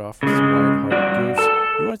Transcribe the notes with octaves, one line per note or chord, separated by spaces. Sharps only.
C#3 G#3
G2 F#4 D5
A4 A5